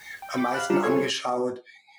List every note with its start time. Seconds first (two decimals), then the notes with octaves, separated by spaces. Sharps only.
0.22 G5
0.35 G5 B5 D6
0.54 F5 B5 F#6
0.70 G3 D4 F4 G4 A#5 E7
0.83 A4 C5 C#5 G#5